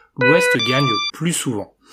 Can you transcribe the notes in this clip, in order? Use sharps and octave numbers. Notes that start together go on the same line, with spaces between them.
B4
D6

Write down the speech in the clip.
l'Ouest gagne plus souvent.